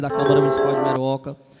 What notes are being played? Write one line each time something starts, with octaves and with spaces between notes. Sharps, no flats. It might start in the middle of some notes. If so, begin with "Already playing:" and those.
A3 C4 A4
G#4
E3 G4
A3 C4
D3 G#4
F3 A3 D4